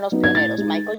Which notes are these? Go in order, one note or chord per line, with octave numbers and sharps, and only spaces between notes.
F#3 B3 D#4
G#6
A2 A6
G#3 D#4